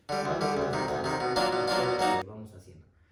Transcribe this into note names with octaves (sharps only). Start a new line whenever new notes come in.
D3 G3
D2
D3 G3
D2
C3 D#3
D2
C3 D#3
B2
F#3 A#3 D4 F4
B2
F#3 A#3 D4 F4
B2
F#3 A#3 D#4 F#4